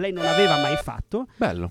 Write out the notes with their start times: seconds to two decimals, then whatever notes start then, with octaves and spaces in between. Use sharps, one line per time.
0.18 D5 F#5